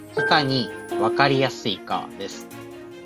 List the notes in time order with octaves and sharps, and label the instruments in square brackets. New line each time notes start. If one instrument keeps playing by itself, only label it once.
[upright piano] A4 G6
[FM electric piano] F4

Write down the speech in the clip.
いかにわかりやすいかです。